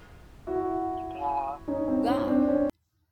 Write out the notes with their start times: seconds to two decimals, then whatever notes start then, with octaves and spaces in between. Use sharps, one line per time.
0.47 E4 F#4
1.68 C#4 D#4
1.88 C4
2.08 C#4
2.27 C4 D4
2.48 C#4